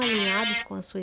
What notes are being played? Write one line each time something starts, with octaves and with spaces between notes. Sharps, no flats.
D3
A3
D#3
F3
A#3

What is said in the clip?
alinhados com a sua